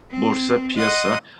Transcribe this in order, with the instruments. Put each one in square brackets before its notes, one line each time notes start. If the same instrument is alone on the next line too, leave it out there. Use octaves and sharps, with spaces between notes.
[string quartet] C4
D#5 F#5 C6 D#6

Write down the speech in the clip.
borsa piyasa